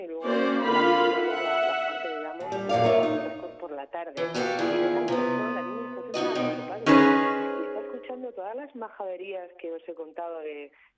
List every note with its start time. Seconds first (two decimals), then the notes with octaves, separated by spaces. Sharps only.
0.24 A#3 C4 C#4 F#4 C5 D5
0.62 D3 F4 A#4 F5 B5
1.18 E5 F#5
2.40 D#2
2.52 G3
2.69 F#2 A#2 D5 F5
2.84 F4 A#4 C#5 E5
3.03 D#4
4.17 E3
4.34 F#4 G4 A4 E5 F5
4.59 E2 D#3 E4 F4 G#4 D5
5.08 C3 B3
6.14 D#4 E4 F#4 D#5
6.35 B2 D#3 C4 D#4
6.86 C#4 D#4 G#4 B4 C5